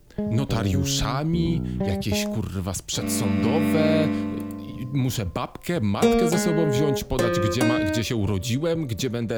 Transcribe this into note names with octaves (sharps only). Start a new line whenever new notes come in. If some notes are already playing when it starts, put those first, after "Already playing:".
G#3
G2
C#3
D#2
B1
G3
G#3
G2 A3
A#3
G#3
F3
D#4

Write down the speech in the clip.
notariuszami, jakieś kurwa przedsądowe. i Muszę babkę, matkę ze sobą wziąć, podać, gdzie, ma, gdzie się urodziłem, gdzie będę